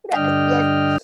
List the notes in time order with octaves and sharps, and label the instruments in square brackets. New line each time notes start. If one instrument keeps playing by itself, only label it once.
[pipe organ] G2 D3 D4 D#5 G5 F6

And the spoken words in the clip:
Gracias.